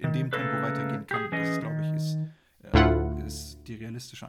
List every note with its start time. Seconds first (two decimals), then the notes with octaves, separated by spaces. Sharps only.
0.04 D#3
0.33 C#3 G3 A3 A#3 A4 B4
1.11 G4 G#4
1.32 E3 C#4 G#4 D#5
1.62 D#3
2.74 D2 A2 A3 E4 F4 F#5